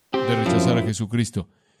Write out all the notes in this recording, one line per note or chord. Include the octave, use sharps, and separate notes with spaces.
C4 G4
F#2 F3 E4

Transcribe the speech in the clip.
de rechazar a Jesucristo.